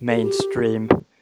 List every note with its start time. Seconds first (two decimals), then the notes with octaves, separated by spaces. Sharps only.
0.09 A4
0.15 F#4
0.22 G4